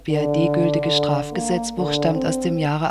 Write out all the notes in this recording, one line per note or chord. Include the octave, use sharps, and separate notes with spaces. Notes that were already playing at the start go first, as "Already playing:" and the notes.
D3
D3
A#3
D3
C4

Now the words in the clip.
BRD gültige Strafgesetzbuch stammt aus dem Jahre